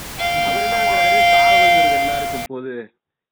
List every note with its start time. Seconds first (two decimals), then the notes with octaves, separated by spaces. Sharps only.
0.17 F5 G5